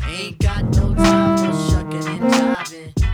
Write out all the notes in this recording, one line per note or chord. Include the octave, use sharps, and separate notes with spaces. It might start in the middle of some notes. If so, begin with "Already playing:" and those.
F1 A#2
G3 E4
D#3
D#3
A#3 C4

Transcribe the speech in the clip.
Ain't got no time for shucking and jiving.